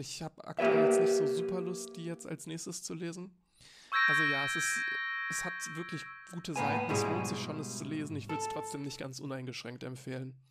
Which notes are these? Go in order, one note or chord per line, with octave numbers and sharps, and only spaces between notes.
A#3 G4 B4 E5
C#6 E6 G6 G#6 A#6 D7
A2 A#3 B3 G#5
G#2 B2 G3 E4 G#4
A4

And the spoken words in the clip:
Ich habe aktuell jetzt nicht so super Lust, die jetzt als nächstes zu lesen. Also ja, es ist, es hat wirklich gute Seiten. Es lohnt sich schon, es zu lesen. Ich würde es trotzdem nicht ganz uneingeschränkt empfehlen.